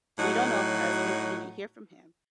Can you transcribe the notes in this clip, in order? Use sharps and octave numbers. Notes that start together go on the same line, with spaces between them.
A2 F#3 D#4 F#4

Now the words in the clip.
We don't know her husband. We didn't hear from him.